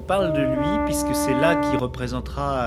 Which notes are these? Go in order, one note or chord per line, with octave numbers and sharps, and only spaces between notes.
D#4
D4
D4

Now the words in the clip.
parle de lui, puisque c'est là qui représentera